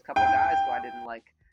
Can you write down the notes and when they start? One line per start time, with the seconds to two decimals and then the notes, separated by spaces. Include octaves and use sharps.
0.16 G5